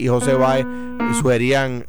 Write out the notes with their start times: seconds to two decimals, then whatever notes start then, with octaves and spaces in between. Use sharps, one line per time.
0.21 B3
1.00 A#3